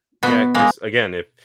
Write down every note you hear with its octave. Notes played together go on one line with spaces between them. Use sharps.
B2 B3
G#3 A#3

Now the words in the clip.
yeah, because again, if